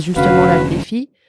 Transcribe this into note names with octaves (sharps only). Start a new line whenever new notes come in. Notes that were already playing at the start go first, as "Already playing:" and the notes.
F1 D3 C#4 F#4 B4 F5